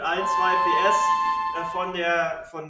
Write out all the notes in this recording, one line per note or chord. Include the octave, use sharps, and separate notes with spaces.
A5 C6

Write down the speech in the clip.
1, 2 PS äh, von, der, von,